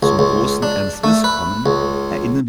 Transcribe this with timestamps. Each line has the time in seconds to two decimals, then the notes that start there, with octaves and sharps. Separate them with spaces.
0.03 C#2
0.19 C#2
0.62 D4
1.04 A3
1.24 B4
1.66 C#2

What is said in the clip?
zum großen Adam Smith kommen, erinnern